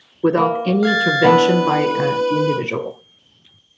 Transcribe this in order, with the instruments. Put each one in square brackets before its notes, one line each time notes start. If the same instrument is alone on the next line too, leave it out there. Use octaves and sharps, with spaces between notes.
[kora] A#3
[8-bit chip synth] F5 G#6 A6
[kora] B3 D4 E4 [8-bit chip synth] B4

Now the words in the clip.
without any intervention by uh, the individual.